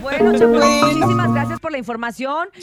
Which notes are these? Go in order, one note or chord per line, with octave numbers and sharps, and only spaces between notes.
A#3 G#4
A#3 A#4
A#3 C#6
C#3 D#6
A#2 C#6
A#3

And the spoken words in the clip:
Bueno, Bueno. muchísimas gracias por la información.